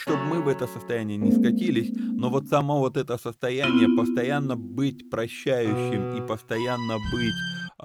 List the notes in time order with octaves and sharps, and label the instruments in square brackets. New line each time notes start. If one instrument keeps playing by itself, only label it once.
[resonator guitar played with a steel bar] F#3 A3 C#4
[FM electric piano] G#3 A#3 C4 D4
[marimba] B3 C4 E4 F4
[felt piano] B2
[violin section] B5
[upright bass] C#3 F3 [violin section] G6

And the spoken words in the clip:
чтобы мы в это состояние не скатились, но вот само вот это состояние постоянно быть прощающим и постоянно быть э,